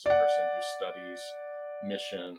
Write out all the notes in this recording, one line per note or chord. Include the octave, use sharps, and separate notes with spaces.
D5 F#5